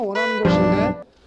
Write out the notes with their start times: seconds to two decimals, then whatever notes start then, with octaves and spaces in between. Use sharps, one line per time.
0.15 B4
0.45 B1 G2 F3 D4